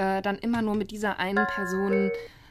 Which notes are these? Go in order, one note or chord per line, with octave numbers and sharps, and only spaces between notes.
C#5 F#5 C6 F6 G#6 A6
A#4 C#5 C#7